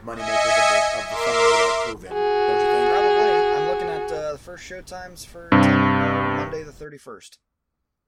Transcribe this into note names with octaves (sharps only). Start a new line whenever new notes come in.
D#5 E5 G#5 C#7
A#4 E5 C6 D6
F#4 G#4
G2 C3